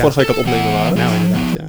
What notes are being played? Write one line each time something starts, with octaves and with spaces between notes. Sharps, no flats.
A4
E2 F#5
F3 G#4
F3 B3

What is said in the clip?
Vorige week aan het opnemen waren. Nou, inderdaad. Ja.